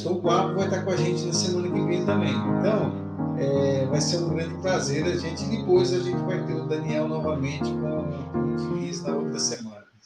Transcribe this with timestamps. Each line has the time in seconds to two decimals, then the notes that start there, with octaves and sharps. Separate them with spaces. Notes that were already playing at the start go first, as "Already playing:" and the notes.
Already playing: G#2
0.24 D#3 A#3 F4 A#4
0.60 G#2
0.97 D#3 A#3 F4 A#4
1.34 G#2
1.71 D#3 G#3 C4 D#4
2.08 G#2
2.45 D#3 G#3 C4 D#4
2.81 G2
3.18 D#3 A#3 C#4
3.55 G2
3.92 D#3 A#3 C#4
4.29 F2
4.66 C#3 G#3
5.02 F2
5.39 C#3 G#3
5.76 C3
6.13 D#3 A#3 D#4
6.49 C3
6.86 D#3 A#3 D#4
7.23 F2
7.60 D#3 A#3 F4
7.97 F2
8.34 D#3 A#3 F4
8.71 F3
9.07 A#3 D#4 G4